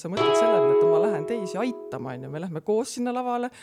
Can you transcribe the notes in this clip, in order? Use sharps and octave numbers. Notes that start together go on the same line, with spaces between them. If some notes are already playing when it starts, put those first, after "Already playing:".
E4 F#4 G#4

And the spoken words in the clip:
sa mõtled selle peale, et ma lähen teisi aitama, onju, me lähme koos sinna lavale,